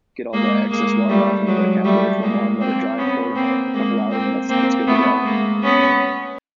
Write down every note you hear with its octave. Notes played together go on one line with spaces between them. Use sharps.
G#3 A#3
G#3 A#3
G3 A3
F#3 G#3
G3 A3
G#3 A#3
A#3 C4
B3 C#4
A#3 C4
G#3 A#3
A#3 C4
A#3 C4
A3 B3
G#3 A#3
B3 C#4